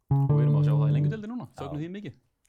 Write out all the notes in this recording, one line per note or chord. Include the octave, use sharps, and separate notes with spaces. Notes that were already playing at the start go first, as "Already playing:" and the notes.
C#3
D3